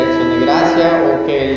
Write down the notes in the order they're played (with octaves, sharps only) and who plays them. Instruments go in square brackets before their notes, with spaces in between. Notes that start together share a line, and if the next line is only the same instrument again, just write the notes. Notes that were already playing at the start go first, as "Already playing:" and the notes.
Already playing: [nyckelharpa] E4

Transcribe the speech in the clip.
Acción de Gracia, o que